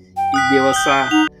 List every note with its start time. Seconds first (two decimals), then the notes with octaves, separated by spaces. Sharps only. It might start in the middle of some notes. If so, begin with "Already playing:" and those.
0.17 G5
0.34 D#6 F#6 B6
0.73 G6 G7
1.11 D#4 F#5 F7